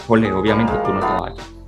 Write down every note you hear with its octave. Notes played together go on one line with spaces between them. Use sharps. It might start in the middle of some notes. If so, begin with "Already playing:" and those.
G#4
F3 G3 A#4 C#5
G#3 F4
D5
A3 B3 D#4 F4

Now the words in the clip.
Jorge, obviamente tú no estabas allí.